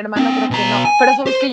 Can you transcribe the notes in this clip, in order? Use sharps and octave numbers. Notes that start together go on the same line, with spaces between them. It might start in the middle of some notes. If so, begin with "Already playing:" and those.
C4 D4
B2 A#5
G#5
C5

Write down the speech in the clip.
hermano creo que no, pero sabes que